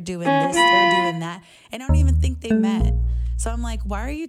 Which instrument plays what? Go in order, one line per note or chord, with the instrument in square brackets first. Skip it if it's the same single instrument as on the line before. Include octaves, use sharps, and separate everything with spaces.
[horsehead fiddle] C#4
F4 B5
[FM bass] D#2
A3
A#1